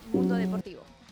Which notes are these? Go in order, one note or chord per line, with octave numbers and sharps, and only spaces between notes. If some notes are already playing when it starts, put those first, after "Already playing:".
F#3